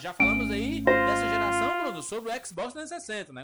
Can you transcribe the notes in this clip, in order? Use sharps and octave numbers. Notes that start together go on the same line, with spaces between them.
G#1 A3 C#4 D7
F4 C5 A#6